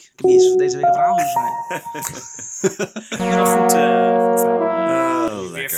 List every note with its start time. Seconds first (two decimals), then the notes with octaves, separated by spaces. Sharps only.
0.24 F#4
0.83 F5
1.36 A#5
3.20 F#3 A#3
4.60 E4